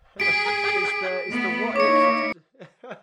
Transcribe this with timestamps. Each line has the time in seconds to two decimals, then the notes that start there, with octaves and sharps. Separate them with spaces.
0.20 G#4 B6 D7
1.26 A3 B3
1.76 A#3 D#4 E4 C#5 D6 C#7